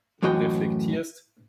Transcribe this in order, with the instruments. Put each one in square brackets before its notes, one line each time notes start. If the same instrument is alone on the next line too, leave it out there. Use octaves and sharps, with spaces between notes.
[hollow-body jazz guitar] F#2 A2 E3 F#4 D#5 G5